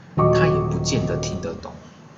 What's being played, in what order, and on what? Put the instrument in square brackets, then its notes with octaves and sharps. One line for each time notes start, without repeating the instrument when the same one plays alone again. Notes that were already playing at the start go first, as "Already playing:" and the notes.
[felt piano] D#1 F#3 D#5 C#6 D6